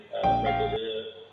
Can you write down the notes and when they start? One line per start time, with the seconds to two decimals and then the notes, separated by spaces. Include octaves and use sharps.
0.23 A#1 G5
0.46 F5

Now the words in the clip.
uh, metode